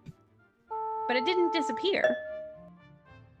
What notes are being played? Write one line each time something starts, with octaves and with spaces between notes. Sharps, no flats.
A4
D#5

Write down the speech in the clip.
But it didn't disappear.